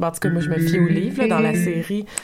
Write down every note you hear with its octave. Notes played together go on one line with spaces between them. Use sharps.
D3
D3
E3
F3
G3
A3
A3
F3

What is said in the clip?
Ben, en tout cas, moi, je me fie au livre, dans la série.